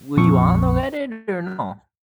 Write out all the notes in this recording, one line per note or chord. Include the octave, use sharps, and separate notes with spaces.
A#1 F2 C#6